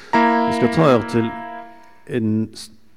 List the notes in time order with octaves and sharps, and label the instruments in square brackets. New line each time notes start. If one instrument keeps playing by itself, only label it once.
[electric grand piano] A#3 E4 A#5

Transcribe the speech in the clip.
Jag ska ta er till en,